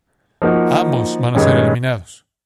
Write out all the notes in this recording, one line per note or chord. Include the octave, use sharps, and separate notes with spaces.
F3 A#3 D#4 F#4 A#4
G2 D#3 G#3 C#4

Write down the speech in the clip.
Ambos van a ser eliminados.